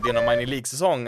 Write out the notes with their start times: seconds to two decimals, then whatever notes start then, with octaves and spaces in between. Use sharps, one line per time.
0.03 D6
0.08 B4
0.13 D5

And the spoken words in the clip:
blir någon minor League-säsong.